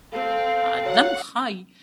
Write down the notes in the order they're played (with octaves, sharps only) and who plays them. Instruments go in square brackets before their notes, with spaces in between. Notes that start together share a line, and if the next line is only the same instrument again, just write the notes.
[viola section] C4 [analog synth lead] A4 [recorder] F5
[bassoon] F#3 [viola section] F#5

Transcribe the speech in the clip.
האדם חי